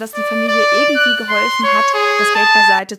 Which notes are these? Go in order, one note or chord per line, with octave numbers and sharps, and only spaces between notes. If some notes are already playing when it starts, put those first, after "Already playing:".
D5
D5
F#6
C6
C#5
G#4
A5